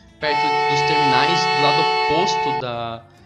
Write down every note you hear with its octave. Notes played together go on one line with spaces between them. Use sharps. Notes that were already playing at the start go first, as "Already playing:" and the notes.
F#4 A4